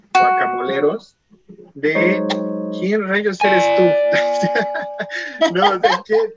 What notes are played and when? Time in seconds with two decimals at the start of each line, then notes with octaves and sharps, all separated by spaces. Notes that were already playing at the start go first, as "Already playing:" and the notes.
0.15 F#4
1.95 F#3 G#3 D#4 C5 C#5 D#5
3.41 D5 G#5